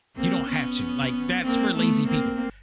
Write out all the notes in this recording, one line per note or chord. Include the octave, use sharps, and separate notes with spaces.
A#3 C4
B3 C#4
A#3 C4
A3 B3
A#3 C4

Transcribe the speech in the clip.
You don't have to. Like that's for lazy people.